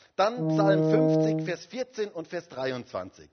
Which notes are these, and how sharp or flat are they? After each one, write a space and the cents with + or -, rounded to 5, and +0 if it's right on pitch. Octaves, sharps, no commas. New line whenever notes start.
D#3 +20